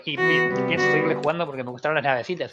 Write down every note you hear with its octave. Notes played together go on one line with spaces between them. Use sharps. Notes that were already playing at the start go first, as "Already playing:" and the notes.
E3 B3 F#4
C3 G3 B3
D3 G3 B3 F#4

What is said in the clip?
Y, pi- y pienso seguirle jugando porque me gustaron las navecitas.